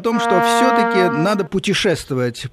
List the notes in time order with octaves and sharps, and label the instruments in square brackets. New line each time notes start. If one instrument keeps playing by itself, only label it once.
[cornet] A#3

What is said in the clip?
том, что все-таки надо путешествовать